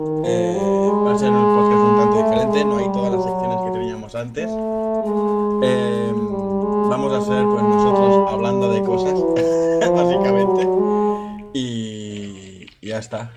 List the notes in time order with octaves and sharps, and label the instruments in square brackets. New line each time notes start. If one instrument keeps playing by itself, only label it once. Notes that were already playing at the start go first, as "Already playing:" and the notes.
Already playing: [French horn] D#3
F3
G3
G#3
G#3
A3
G#3
G3
F#3
A3
G#3
G3
G#3
G#3
G#3
G#3
G3
G3
F#3
E3
F3
G3
F#3
G#3